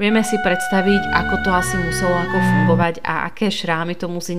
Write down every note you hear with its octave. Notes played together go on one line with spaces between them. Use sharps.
F#5
D2
C2 F#4
B2 F#3 A5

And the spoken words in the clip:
Vieme si predstaviť, predstaviť, ako to asi muselo ako fungovať a aké šrámy to musí